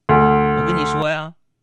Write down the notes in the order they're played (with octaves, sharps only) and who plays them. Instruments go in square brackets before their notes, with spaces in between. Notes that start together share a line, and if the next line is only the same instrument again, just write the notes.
[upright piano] D2